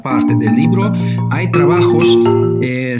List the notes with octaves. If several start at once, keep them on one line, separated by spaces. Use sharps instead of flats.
A#3 D4
A#2
A#3
A#2
F3
A#2
A#2
A#2
E3 F4
A2
F4
A#3
F4
A#3
A2 G4
E3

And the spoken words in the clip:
parte del libro, hay trabajos eh,